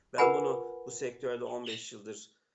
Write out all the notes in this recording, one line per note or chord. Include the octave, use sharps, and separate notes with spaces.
F4 A#4 B4 F#5 G#5 B5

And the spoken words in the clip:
Ben bunu bu sektörde 15 yıldır